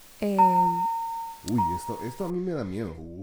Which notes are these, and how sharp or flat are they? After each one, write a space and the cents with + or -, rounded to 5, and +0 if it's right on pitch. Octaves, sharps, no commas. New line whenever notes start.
A#5 -30
A#5 +10